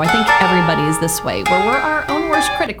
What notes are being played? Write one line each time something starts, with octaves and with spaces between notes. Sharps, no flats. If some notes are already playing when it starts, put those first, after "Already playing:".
G#4 A4 F5 F#5
G#4 A#4 D5 A5
G#4 F5
G5
G4 C6
D5 G#5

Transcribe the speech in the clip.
I think everybody is this way, where we're our own worst critic.